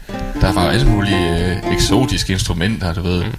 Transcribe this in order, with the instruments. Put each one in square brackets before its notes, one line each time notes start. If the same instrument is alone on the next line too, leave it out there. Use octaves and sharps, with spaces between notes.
[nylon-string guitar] G3 C4
[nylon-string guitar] D3 [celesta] D4
[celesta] D#4
[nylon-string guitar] G3 C4 [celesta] F4
[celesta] F4
[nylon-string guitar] A#2 [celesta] D#4
[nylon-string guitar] F3 C4 F4
A#2
F3 C4 F4
[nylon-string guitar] D3 [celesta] D4